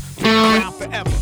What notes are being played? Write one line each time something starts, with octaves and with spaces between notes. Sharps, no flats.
A3